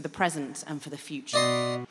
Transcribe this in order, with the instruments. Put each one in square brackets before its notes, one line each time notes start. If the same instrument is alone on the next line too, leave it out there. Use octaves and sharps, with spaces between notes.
[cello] B2 [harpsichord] D5 D#5 C6